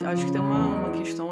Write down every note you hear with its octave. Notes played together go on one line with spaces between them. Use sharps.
F3
C#3
C#3
E2
G#3
E3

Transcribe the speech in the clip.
acho que tem uma, uma questão